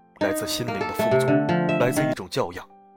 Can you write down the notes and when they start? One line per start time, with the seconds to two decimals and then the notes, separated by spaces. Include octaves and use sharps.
0.21 D#4
0.68 A#3
0.81 A4
0.99 A3
1.11 C3
1.28 D3
1.49 F3
1.69 E5
1.97 D#3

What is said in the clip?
来自心灵的富足，来自一种教养，